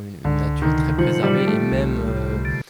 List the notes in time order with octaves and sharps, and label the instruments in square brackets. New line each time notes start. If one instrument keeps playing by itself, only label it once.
[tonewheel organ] C#2 [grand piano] D3
[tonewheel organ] C3 [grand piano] D#3
[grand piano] F3 [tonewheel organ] F#3
[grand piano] G3
[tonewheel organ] D3
[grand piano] A3
[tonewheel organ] C2
C3
D3